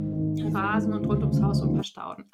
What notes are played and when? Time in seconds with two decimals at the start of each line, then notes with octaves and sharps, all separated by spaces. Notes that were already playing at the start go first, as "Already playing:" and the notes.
Already playing: G#1 G#2 D#3
0.11 G#1 G#2 D#3
0.42 G#2 E3 G#3
0.71 G#2 E3 G#3
1.02 D2 C#3 F3 G#3
1.31 D2 C#3 F3 G#3
1.63 D#3 G3 A#3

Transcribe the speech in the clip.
Rasen und rund ums Haus so ein paar Stauden.